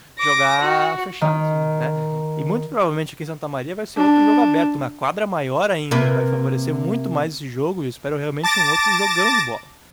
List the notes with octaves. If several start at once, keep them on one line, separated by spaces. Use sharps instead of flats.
D6 A#6
F#4
D#3
D4
C3 A#3 B4
A5 D6 A6 A#6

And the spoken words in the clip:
jogar fechado, né? E muito provavelmente aqui em Santa Maria vai ser outro jogo aberto, uma quadra maior ainda, vai favorecer muito mais esse jogo e eu espero realmente um outro jogão de bola.